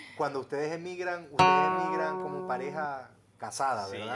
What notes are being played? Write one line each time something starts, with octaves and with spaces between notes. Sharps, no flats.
F#3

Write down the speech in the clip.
cuando ustedes emigran, ustedes emigran como pareja casada, ¿verdad?